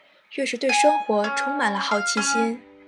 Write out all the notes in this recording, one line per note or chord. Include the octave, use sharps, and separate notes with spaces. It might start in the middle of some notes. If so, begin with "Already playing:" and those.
G#5
C#4
F5
C#4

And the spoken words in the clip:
越是对生活充满了好奇心，